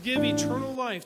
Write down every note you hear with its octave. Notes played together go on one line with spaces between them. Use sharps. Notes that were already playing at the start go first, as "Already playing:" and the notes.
A1 D4
A1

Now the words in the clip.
give eternal life